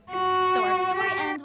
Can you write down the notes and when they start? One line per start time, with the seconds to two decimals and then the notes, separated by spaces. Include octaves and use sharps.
0.11 F#4
0.97 G4